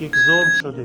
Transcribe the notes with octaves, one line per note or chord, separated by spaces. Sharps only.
G#6
G#6